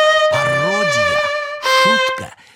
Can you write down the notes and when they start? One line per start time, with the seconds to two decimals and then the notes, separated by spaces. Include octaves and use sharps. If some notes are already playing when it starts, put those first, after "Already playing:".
Already playing: D#5
0.33 D5
1.63 C5